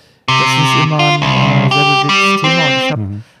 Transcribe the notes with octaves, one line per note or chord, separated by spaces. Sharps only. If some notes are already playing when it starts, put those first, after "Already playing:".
C3
F4
C2
G4
G3
C4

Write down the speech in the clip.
das ist immer ein äh, sehr bewegtes Thema. Und ich habe mhm.